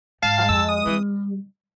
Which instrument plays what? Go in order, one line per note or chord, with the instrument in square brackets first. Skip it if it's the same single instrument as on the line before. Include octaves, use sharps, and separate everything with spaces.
[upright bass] G#2 [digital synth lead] F5 [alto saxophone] A5
[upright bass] F2 [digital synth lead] E6
[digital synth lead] D#6
[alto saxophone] E3 [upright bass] C4